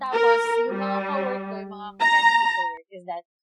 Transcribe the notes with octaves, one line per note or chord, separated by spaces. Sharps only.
A#4
G3
A#5